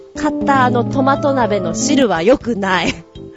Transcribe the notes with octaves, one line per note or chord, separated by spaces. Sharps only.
D4
D4
G#3
A#2
G#4
C#4
E5
C#5
D#5
A3
C4